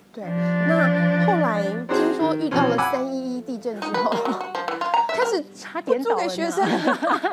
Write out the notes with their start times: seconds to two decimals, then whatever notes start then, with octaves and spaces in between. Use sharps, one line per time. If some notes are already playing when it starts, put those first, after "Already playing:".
0.24 F3 D4
1.89 C4 D4 D#4 F#4 G#4 C5
2.20 D#3
2.51 B2 E3 F3 C4 C#4
2.78 F#5 G#5 B5 D6 E6
3.82 D#4
3.94 B4
4.12 A#3
4.25 F#3
4.41 F#4
4.55 F3
4.68 E3
4.81 F4
4.94 A#5
5.09 E5
5.22 A#4